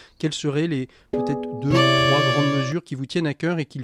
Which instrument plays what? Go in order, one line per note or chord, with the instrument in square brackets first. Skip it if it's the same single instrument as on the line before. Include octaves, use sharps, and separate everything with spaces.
[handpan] B3 G#4 D5
[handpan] C3 E4 [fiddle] C#5 D5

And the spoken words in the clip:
quelles seraient les peut-être deux, trois grandes mesures qui vous tiennent à cœur et qu'il